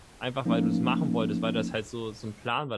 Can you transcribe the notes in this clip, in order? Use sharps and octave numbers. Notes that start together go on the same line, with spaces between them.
F3 A3 A#3 C#4 D#4